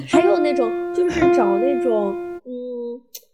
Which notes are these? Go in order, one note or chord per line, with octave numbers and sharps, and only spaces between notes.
F4
F4